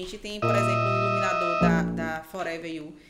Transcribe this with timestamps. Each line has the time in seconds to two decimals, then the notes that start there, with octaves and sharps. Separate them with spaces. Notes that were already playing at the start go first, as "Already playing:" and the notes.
0.42 A#2 D#5 E5
1.61 A#1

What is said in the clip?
A gente tem, por exemplo, um iluminador da, da Forever You,